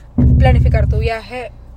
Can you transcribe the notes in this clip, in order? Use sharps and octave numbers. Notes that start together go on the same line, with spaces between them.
D#1 C2 B3